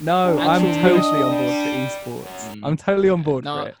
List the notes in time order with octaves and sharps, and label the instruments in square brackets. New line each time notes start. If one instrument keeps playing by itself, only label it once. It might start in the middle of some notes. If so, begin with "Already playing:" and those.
[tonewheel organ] D4 G4
[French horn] C3
D#5
G3
F#2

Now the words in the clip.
No, I'm totally on board for esports. Mm, I'm totally on board no, for it.